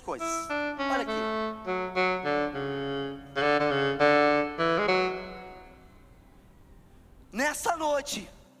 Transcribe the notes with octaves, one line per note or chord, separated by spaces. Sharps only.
E4
D4
C#4
A3
F#3
F#3
D3
C#3
C#3
D3
D3
C#3
D3
E3
G#3
F#3